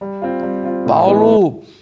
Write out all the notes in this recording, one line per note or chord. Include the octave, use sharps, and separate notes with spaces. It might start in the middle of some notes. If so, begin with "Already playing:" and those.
G3
C4 F4
G3
C4 F4
A2
E3 G#3 B3 D#4